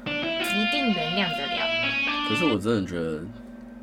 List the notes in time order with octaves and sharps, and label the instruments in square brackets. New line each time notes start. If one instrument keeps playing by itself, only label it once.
[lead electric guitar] D4
E4
F4
E4
C#4
D4